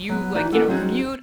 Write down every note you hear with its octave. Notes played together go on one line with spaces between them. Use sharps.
F#3 B3
E3 D#4 F#4 B4 D5
A#3 B3 C#4 F#4 A4 A#4
F#3 C4 C#4 D#4 F#4 G#4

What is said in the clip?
You like you know commute.